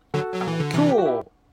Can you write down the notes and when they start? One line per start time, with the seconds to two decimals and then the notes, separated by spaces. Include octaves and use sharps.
0.14 D3 F#3 F#4 A4
0.34 F#3
0.47 E3
0.60 D3
0.73 C3 E3
0.91 G4
0.98 F#4
1.05 E4 G4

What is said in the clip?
あの、今日、